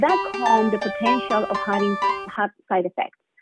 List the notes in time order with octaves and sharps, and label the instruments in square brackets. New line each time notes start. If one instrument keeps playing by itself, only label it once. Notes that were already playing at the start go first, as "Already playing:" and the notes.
[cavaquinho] G4 B5
G4
A5
D5
D5 G5
G4 B5
G4 D6
D5 C6
A5
D5
G4 B5
C6